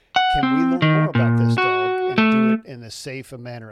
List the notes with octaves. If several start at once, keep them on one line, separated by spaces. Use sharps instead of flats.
F#5
C4
D#3
A#2
F#4
A3